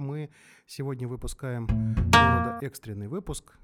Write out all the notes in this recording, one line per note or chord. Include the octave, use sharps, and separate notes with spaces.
A2
F2 A#2
A#3